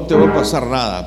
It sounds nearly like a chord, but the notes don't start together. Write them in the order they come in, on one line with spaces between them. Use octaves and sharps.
G#3 G#2 G3